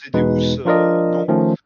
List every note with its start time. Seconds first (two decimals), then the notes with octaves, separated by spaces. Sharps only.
0.14 E2 B2 G#3 D#4 B4
0.65 F3 D4 F4 A#4 D5 D#5
1.28 D#3 F3 A3 C#4